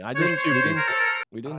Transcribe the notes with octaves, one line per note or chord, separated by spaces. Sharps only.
C#5
C5
C#5
C5
A#4
A4
A#4